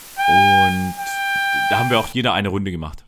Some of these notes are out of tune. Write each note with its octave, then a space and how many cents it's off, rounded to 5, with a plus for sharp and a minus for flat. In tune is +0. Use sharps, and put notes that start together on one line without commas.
G5 +45
G5 +15